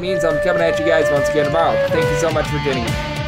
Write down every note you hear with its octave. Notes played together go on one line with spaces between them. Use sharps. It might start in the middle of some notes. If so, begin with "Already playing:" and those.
D5
C#5
C#5
B4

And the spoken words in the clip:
means I'm coming at you guys once again tomorrow. Thank you so much for tuning in.